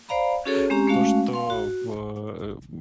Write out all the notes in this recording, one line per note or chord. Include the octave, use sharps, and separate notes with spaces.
C5 D5 F5 A#5 B5
C#4 F#4 G#4 A4 C#5
G#3 C4 C#4 G4 A#5
G#3 A3 C#4 F#4 F5
F5 C6
F#4